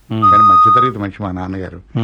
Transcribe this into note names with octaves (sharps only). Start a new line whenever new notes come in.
D#6